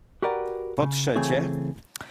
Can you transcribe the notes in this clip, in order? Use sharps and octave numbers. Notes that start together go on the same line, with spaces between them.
F#4 G4 A#4 B4 D5 F#5
C#3
C#3 E3 A3 C4 G#4 C#5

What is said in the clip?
Po trzecie,